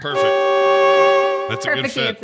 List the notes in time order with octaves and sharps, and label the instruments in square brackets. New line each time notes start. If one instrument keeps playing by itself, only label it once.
[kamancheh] G4 C#5